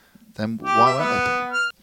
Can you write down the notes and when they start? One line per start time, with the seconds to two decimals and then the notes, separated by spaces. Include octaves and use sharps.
0.63 G4
0.86 E5
0.99 B3
1.52 F6